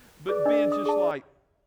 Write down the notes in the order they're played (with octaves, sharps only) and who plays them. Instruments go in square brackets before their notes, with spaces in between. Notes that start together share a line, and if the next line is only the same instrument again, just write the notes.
[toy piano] G#4 B4 C5 [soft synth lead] D5
[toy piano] D4 D#5 E6
D#6
G#4 A5